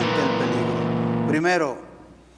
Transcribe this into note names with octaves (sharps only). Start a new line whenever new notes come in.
A#2 E3